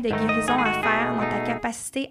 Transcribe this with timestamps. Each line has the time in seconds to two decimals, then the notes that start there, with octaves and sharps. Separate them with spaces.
0.11 G#2 D#3 A3 D#4
0.29 D#5
0.47 G#2 D#3 A3 D#4 G#4
0.58 G#4
0.66 F#4
0.83 B2 A3 D#4 G#4
1.19 B2 A3 D#4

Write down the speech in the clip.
de guérison à faire dans ta capacité